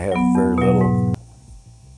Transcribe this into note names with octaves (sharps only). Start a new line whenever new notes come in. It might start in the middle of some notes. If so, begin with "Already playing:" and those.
F#3 B3
E2
B2 F#3
G#2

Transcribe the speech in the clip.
have very little